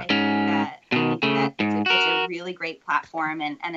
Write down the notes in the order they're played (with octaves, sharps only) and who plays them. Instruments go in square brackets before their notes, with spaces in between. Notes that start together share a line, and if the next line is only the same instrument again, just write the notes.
[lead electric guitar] G#2 C#4
B2 D#3
C#3 A3
G#2
F#4 A#4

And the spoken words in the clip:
I think that I think that it's a it's a really great platform, and, and